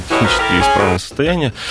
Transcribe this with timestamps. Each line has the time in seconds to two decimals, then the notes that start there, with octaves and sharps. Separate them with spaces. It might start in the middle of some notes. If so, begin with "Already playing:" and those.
0.10 E3 A3 C#4 F#4 G4 D#5
0.24 F#2 D#3 F3 A#4 B4
0.38 E4 G4 A4 A#4
0.60 C#4 G#4
0.78 B2 F#3 G#3 A3